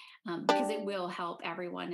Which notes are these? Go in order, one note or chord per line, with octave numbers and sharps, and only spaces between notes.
D4 G4